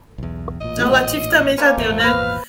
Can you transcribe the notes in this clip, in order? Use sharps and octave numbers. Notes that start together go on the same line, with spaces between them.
B1 E2
A1 A#2 D#5
A#3 C#4 C5
G#1 E2 A#2 A3
B4 C5 F5